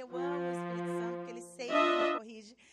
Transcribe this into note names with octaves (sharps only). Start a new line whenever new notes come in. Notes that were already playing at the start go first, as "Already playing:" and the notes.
F3
D4 F4 D#5 E5